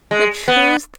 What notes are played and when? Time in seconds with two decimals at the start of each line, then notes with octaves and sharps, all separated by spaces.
0.11 G#3
0.48 B3